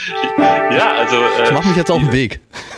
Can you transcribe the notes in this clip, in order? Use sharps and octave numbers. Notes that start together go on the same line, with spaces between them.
G4 A4
D4 E5 G5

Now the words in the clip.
ja, also äh, ich mache mich jetzt auf den Weg.